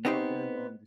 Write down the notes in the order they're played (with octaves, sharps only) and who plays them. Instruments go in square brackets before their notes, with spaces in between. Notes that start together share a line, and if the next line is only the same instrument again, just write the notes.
[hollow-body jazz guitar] B3 C4 D#4 G4 C5